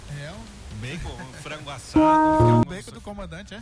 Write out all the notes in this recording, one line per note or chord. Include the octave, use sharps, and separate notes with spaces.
D#4
A#2